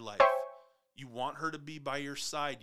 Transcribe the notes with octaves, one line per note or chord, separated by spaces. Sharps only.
C5 C#5 E5 G5 G#5 C#6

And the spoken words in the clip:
life. You want her to be by your side.